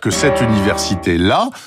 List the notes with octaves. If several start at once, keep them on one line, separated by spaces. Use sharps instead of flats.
D#2 G3 C#4 D4 E4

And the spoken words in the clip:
que cette université-là,